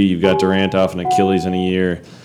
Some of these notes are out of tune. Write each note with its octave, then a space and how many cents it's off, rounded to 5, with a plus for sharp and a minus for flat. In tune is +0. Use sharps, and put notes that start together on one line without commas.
G4 +0 G#5 +20
F#4 -20 F#5 +0